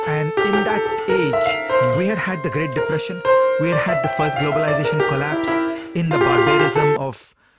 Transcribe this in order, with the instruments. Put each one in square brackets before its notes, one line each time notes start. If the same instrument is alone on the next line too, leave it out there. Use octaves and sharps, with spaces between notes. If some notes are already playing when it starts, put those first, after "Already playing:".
Already playing: [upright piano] A4
G4
G4
A4
A4
A#4
E5
F5
C5
A#4
C5
D5
E5
G5
G5
F5
E5
D5
A#4
G4
E4
E4
F4
G4
F4
G4
F4
G4
A4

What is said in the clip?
And in that age, we had had the Great Depression. We had had the first globalization collapse in the barbarism of